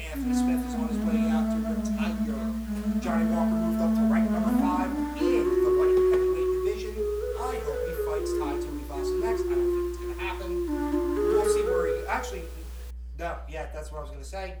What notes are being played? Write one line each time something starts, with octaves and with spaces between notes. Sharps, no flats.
C#4
B3
B3
A3
G#3
A3
G#3
A3
G#3
A3
A3
G#3
A3
B3
A3
G#3
A3
B3
C#4
D4
D4
F4
F#4
A4
G#4
B4
A4
C#5
B4
A4
G#4
F4
D4
F#4
F4
F#4
F4
D4
F4
G#4
A4
A4
G#4
B4